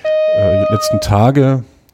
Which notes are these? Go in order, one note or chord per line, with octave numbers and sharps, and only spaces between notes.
D#5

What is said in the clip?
äh, letzten Tage